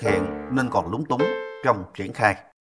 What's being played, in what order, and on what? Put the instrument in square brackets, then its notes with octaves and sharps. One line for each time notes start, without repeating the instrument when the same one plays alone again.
[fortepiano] D2 D3 A3 A#4 D5
A4 C5